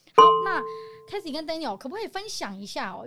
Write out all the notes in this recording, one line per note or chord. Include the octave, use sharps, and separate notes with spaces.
A4 C6